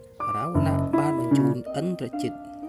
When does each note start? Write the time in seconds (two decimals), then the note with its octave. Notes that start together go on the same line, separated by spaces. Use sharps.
0.20 D6
0.55 F#1
0.93 E4
1.31 C#3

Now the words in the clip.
រាវណៈបានបញ្ជូនឥន្ទ្រជិត